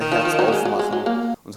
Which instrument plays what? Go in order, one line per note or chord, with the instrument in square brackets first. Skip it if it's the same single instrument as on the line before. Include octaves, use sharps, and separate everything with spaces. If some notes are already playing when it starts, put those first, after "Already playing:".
Already playing: [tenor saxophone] D#3
[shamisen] F3
F3
F#3
A#3
G#3
F#3
G#3
F#3
A#3